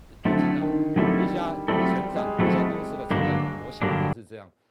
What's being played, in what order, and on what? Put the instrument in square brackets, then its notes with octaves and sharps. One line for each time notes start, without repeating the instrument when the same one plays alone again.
[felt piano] D3 [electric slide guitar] F#3 A3 C4 E4 A4
[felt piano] D#3
[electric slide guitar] F#3 A3 C4 E4 A4 [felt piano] G3
[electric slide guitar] F#3 A3 C4 E4 A4 [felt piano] G3
[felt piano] G#3
[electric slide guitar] F#3 A3 C4 E4 A4 [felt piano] G#3
[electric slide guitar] G2 D3 F#3 A#3 D4
[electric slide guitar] G2 D3 F#3 A#3 D4 [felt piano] G3